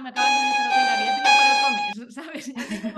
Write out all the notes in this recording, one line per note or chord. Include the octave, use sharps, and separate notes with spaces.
G#5
G5
G#5